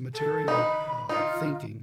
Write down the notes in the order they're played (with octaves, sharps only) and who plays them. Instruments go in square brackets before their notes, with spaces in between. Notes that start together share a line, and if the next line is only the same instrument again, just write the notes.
[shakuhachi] A4
[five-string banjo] D#4 [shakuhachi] B5
[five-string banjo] D#4 [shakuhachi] F4